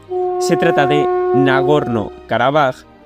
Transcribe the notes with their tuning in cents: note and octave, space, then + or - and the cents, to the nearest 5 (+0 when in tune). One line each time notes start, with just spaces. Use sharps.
F#4 -35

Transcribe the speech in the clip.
Se trata de Nagorno-Karabaj,